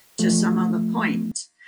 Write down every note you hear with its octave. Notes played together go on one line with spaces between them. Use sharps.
F3 A3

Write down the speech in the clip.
to some other point